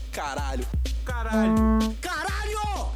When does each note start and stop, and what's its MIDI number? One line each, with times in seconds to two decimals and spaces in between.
1.30 1.87 57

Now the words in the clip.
Caralho! Caralho! Caralho!